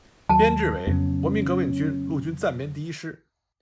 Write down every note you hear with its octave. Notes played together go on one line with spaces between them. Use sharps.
D#2 F#3 A5
F2 C#3 F#3 B3 C#4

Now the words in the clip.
编制为国民革命军陆军暂编第一师。